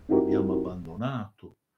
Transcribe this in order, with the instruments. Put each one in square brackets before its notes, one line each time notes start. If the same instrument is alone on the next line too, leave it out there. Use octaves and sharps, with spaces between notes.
[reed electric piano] C4 D#4 E4 F#4 G4 A#4